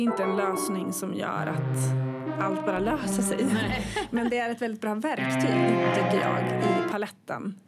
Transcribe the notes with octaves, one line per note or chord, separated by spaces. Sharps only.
G4 A4 B4 E5
F#4 G4 C#6
D4 E4 C#6
D#3
C3
D#4
F1
G3
A2
G#1
C3
F3 G#3 F4
B1
B1
E4 F4 F5